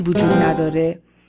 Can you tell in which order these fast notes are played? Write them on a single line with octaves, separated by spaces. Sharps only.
G#3 B2 F3 G3 C4